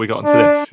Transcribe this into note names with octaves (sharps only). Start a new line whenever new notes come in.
D4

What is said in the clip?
we got onto this.